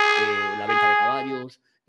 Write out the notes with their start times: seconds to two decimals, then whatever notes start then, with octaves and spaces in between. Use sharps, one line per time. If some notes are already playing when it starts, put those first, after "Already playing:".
Already playing: G#4
0.69 G#4